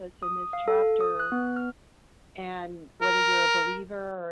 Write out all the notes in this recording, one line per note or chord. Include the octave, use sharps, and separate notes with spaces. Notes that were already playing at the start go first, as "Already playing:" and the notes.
D#6
F5
A4
D#6
F#6
B3
F6
A#4